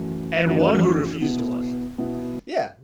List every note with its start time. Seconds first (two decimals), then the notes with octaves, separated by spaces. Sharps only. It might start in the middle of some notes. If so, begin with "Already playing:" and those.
Already playing: F#2 E3 A3 F#4
0.46 F#2 E3 A3 F#4
1.21 B2 B3 E4
1.98 B2 B3 E4